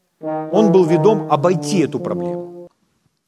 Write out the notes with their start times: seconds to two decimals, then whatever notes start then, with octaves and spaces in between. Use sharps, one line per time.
0.22 D#3
0.50 E3
0.80 D#3
1.40 D3
1.98 F3